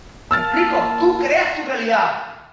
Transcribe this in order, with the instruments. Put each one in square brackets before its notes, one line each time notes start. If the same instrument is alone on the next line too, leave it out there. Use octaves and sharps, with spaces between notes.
[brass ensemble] A#3 A5 [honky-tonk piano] E6 F6 A6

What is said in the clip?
¿Me explico? Tú creas tu realidad.